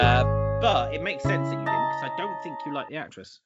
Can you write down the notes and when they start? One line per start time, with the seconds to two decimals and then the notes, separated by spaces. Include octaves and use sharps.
0.02 G#1 C#4 G#4
1.25 C#3 E4 E5
1.66 D#5 A5 A#5